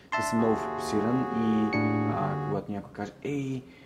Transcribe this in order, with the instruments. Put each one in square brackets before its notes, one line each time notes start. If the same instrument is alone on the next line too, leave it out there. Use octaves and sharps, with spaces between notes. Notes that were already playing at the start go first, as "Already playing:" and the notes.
[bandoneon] D4 [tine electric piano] E5 A5 C6
[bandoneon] D#2 F#4 G#4
[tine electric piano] A2 D4 C#7
D3